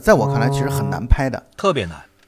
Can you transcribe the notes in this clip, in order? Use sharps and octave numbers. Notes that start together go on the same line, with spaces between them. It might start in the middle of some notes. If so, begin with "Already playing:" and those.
C#3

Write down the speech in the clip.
在我看来，其实很难拍的，特别难，